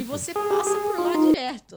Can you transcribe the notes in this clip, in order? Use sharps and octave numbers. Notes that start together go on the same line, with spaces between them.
G#4
G4
G#4
F4
D#4